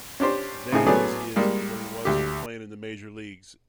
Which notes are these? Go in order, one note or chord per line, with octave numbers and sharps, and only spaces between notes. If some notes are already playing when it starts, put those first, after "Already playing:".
C#4 D4 G4 C5
A2 C#3 D#4 G#4
F#3 A3 B3 C#4 G#4 D5
G3 G#3 A#3
D2 G4